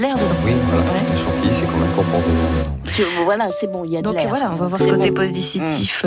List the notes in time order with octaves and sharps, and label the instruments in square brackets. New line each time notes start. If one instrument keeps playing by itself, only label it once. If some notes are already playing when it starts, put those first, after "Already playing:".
[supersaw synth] D#2 E3 B3 C4 C#5 A6
[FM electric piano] D5
D3 C4 F#4 A4